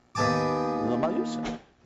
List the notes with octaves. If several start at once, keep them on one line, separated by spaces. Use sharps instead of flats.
D#2 B3 G#5 A5 D6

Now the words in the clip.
The mayusa.